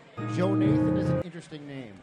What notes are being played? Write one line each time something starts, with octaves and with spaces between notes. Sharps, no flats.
A#2 G#3 D#4 D#6
F2 C#3 G#3 C#4
C#3 F3 G#3 C4